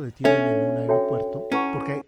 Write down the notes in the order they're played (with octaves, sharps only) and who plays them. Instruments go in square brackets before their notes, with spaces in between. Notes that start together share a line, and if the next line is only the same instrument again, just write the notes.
[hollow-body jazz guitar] C#4 [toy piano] D4 A4 C#5 E5
[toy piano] F#4 A4 C#5 E5 G5
[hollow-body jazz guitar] C#4 [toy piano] E4 B4 F#5 C#6